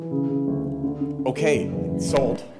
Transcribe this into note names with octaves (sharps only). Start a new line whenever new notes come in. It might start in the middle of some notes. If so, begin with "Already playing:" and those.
Already playing: E3
C#3
C#3
D2
D2
D3
D3
D3
A3
F#1
E2
F#1
F#1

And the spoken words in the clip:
okay, sold.